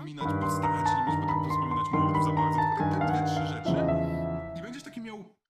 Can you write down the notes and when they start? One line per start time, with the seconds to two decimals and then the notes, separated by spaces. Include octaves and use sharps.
0.21 G2 D#3 B5
0.42 C6
0.63 A#5
0.86 A5
1.07 G2 D#3 A#5
1.29 B5
1.50 C6
1.71 C6
1.93 G2 D#3 C6
2.15 B5
2.37 A#5
2.58 A5
2.79 G2 D#3 G#5
3.01 F5
3.08 F#5
3.36 F5
3.65 E2 C#3 F3 E5
3.76 D#5
3.88 E5